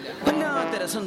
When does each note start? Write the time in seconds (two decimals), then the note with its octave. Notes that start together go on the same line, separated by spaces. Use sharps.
0.21 D3 E3 G3
0.33 F3 A3
0.44 A3 C#4
0.55 E3 C#4 E4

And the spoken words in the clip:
വല്ലാത്ത രസം